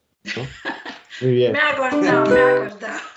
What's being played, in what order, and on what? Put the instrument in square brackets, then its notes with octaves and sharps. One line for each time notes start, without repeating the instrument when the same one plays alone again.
[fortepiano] D4
C3 D#4
[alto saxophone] B4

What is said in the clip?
¿no? Me ha costado, me ha costado,